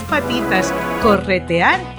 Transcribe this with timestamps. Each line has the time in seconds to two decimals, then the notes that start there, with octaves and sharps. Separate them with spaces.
0.14 C#3 G#3 B3 E4 B4
0.45 C#5
0.76 B4